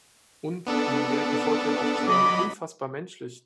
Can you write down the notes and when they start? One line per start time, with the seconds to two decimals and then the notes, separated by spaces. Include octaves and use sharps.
0.66 B3 D4 A4
2.08 F#3 D#5 B5 D6